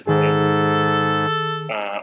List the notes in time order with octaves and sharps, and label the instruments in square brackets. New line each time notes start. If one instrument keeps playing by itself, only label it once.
[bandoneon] G#2 [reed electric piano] D#3 G#4 [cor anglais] A4